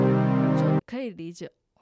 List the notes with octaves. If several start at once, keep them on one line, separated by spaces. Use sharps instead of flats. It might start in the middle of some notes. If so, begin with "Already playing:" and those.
Already playing: C3 D#3 G3 C4